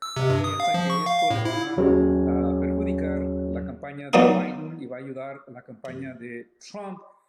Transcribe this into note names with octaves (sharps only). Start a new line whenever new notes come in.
E6
C3
G2
D#6
F5
F3
C#6
F5
F5
A2
E4
D#2 F#3 C#4 G#4 C#5
F#3 A#3 B3 D4 D#4